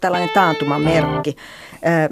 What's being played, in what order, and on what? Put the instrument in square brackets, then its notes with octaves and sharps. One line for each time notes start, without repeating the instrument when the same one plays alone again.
[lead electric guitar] A4
[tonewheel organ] D2 F#5 C6 [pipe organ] C3 D4 [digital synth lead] D#3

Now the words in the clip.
tällainen taantuman merkki.